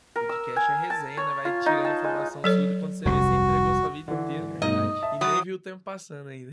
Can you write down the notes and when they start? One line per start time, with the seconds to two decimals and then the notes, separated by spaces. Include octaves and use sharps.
0.16 A#4
0.29 E6
0.56 G#5
0.90 A5
1.17 C#5
1.45 F4
1.66 D#4
1.85 A5
2.04 G#3
2.44 F#3 A4 C#5
3.05 F1 C2 G2 F#4
4.08 D3 E3
4.62 G2 B2 A3 D#4 D#5
5.03 E5 A5
5.21 F#3 B5 D#6 A6